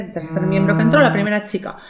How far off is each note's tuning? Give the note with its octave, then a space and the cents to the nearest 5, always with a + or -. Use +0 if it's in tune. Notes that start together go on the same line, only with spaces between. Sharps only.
E3 -40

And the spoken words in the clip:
El tercer miembro que entró, la primera chica.